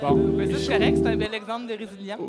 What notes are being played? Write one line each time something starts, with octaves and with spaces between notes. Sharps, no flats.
D#2 C#3 E3 G3
D#2 C#3 E3 G3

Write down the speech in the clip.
Bon, Michaud- c'est correct, c'est un bel exemple de résilience.